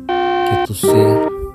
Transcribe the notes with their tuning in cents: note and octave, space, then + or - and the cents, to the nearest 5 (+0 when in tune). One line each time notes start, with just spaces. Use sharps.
F4 +30 G5 -25
D#4 +10 A#4 -25